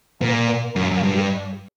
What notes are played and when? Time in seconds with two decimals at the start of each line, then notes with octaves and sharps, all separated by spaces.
0.21 A#2
0.76 F#2
0.91 F#2
1.03 G2